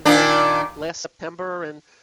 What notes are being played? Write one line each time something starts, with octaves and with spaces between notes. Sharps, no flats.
A#2 D#3 D4